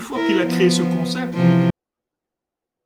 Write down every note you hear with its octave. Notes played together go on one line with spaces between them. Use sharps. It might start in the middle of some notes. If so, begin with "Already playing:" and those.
E4 A#4
F3 B3
C3 E3 F3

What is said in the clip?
fois qu'il a créé ce concept,